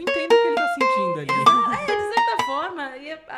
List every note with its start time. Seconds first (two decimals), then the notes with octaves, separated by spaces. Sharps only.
0.07 C#5
0.30 A#4
0.57 F5
0.81 C5
1.29 C5
1.46 D6
1.88 G#4
2.17 A#5
2.39 B5